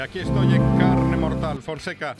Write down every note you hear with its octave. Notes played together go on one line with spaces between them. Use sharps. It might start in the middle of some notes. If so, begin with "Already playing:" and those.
C2 C3 E3 A3 C4